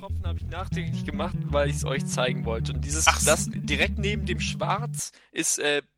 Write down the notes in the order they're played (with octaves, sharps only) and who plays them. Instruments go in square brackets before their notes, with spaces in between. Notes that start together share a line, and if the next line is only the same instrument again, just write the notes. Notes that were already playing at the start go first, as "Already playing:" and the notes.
Already playing: [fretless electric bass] F#3
E2
E2
E1
E1
E1 E3
B2
F#3
E1
G3
E1
D3 E3
D2
D3
D3
D3 F#3
D3
D3 F#3
D2
D3
D2
D2
D2
D3 G3
A3
D3 G3
A3
D3 G3
A3
D2 G3
A3
D2 G3
D3 A3
G3
D2 A3
G3
D3 A3
G3
D3
D3
D3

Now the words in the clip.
Tropfen habe ich nachträglich gemacht, weil ich es euch zeigen wollte. Und dieses, Ach das direkt neben dem Schwarz ist äh,